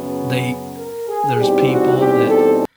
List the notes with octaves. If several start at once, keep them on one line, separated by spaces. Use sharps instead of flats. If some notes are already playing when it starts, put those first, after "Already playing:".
Already playing: F#2 C#3 F#3 B3
A#4
G#4
E2 B2 G3 C4 D#4 G4
F#4
G4
A4